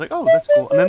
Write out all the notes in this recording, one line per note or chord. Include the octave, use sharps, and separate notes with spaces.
E5
D5
C#5